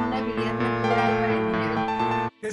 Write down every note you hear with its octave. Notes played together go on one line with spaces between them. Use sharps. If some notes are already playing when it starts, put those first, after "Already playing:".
Already playing: A2 A5
A3
A#2
A#2
A3 G5
F5
G5
A3
A2
A2
A3 G5
A5
A#2 A5
A5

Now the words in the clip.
una habilidad natural para el dinero. ¿Qué